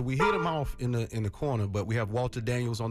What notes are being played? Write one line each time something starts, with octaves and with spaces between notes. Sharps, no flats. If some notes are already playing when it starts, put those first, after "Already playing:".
A4 A#5 B5 D6 F6